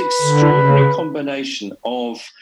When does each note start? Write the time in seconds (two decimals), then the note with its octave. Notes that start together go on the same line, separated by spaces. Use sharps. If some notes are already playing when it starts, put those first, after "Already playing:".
Already playing: B4
0.21 D3
0.53 C#3